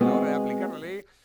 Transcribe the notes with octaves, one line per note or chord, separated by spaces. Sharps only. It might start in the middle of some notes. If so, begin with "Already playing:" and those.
G#3 B3 C4 F#4